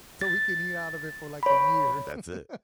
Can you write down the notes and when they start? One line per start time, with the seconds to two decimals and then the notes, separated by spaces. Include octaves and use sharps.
0.21 A6
1.43 C#5 B5